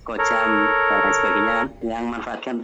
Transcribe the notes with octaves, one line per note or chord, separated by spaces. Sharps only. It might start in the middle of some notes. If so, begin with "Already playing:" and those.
A4 A#4 C#5 A#5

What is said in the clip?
jump dan lain sebagainya kan yang manfaatkan